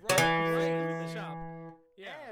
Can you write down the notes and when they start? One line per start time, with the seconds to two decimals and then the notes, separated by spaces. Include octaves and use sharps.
0.09 F#3
0.18 E3